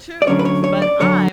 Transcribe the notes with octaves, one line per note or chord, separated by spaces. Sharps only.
D5
D2 D3 F#3 C#4 C#5
B4
C#5
C#5
D5
F#2 D3 F#3 C#5